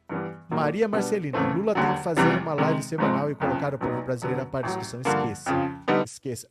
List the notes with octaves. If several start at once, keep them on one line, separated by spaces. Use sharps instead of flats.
G2 E3 G3 B3
A#2 F#3 A#3 D#4
B2 G3 B3 D4
E2 C#3 E3 A3 C4
E1 D#2 D3 F#3
F1 E2 C3 E3 G3
C3 D#3 G#3
G#1 G#2 F3 G#3 C4
F#1 F2 C#3 F3
B1 A#2 F#3 B3 D#4
F#2 D3 F#3 B3
A1 A2 F#3
G2 D3 F3 A#3
F2 C#3 F3
D3 G3 B3 D#4